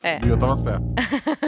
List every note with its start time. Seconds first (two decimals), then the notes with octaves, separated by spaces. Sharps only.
0.22 A#1 D#2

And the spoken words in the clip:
É. Eu tava certo.